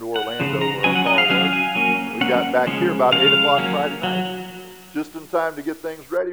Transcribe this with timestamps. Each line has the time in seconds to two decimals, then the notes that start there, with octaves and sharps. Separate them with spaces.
0.16 F#5
0.40 C#3 F3
0.61 A#5
0.84 F#3 C#4 G#5
0.95 F#5
1.07 D#5
1.18 F5
1.30 F#3 C#4 F5
1.53 G#5
1.75 F#3 A#3 C#4
2.21 F#3 A#3 C#4 F#5
2.67 C#3 F3 G#3 C#4
3.12 C#3 F3 G#3 C#4 F5
3.58 F#3 A#3 C#4
4.03 F#3